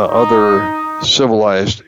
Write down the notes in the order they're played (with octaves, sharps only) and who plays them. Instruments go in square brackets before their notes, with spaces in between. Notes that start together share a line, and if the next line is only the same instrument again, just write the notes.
[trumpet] D#4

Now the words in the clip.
other civilized